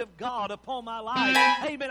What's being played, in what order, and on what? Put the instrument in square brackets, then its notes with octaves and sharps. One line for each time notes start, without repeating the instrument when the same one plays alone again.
[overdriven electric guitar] C4
[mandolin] G#5 B5